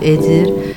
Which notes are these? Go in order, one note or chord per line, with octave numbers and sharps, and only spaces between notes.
G2 E3 A3 E4 G4 B4
D3